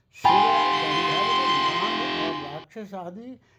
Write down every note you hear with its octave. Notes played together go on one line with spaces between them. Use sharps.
F4 G4 G5 G#5 B5 C6